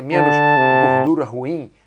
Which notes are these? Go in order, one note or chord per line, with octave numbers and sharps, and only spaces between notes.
D3 A5
C3